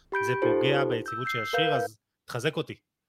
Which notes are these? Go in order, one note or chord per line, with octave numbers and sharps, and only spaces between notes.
G4 B5 G6 D7
D#4 F4 G4 A4 C5
E6 G6
E6 G6 C7
A#4 B4 F5 G6